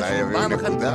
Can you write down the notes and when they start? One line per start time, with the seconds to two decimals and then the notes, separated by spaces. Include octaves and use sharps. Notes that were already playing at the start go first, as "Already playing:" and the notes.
Already playing: C5
0.09 F2 C3
0.23 D2
0.39 C3 F3
0.53 F1 A4
0.68 B2 G4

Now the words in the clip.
אולי יביאו פעם אחת... נקודה.